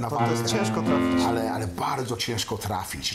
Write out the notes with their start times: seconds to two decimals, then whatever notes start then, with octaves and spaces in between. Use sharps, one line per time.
0.19 A#2
0.51 A2
0.85 F2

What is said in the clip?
Na To- to walkę. jest ciężko trafić. Ale, ale bardzo ciężko trafić.